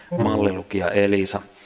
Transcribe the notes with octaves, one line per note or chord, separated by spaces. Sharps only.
F3
A#2
F#2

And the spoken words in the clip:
mallilukija Elisa,